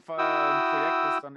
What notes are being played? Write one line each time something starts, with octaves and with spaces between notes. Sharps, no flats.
E4 F#4 G5 D#6 E6